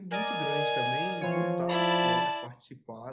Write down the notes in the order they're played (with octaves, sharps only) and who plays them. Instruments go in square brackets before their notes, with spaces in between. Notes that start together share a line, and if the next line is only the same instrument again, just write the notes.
[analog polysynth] A#4 D5 D#5 [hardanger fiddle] G#5
[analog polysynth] E3 C#5 [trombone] F3 [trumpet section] C4 F4
[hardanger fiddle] E4 D5 [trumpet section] A5 [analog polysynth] B5